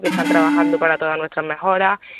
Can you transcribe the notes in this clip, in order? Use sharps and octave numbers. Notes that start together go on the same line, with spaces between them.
D#4
F#3
C4
D4